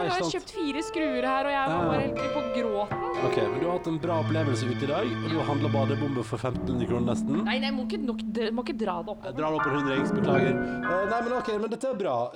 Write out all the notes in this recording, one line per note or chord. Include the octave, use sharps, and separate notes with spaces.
A4
D#5
C#2 A2 A#3 D5
A3 C5 E6 D7 D#7
F4 G5 C#6 B6
F3 B3 D#4 F#4 G#4
A2 C#6 D6 G6 A6
E2 F3 F#3 D4
A3
A5 C6 D6 F6 F#6 A6
G2 F3 G#3 A3
G#2 B2 F3 F#3
B3 C#4 F5 F#6 D7
C6 D#6 F#6 G#6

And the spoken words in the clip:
Jeg har kjøpt fire skruer her, og jeg var bare helt på gråten. Ok, men du har hatt en bra opplevelse ute i dag, og du har handla badebombe for 1500 kroner nesten. Nei, nei, må ikke, nok, må ikke dra det Jeg oppover. det opp en hundrings, beklager. Uh, nei, men ok, men dette er bra.